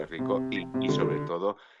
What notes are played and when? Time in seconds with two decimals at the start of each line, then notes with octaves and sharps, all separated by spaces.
0.19 C3
0.74 C3
0.89 D3
1.02 D3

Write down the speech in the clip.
muy rico y, y sobre todo